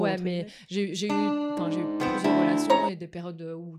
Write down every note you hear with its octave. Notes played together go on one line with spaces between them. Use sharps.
D4
G#2
F3 B3 C4
D2 E4
A1 C#5 A#5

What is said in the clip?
ouais, mais j'ai eu- j'ai eu, enfin, j'ai eu plusieurs relations et des périodes où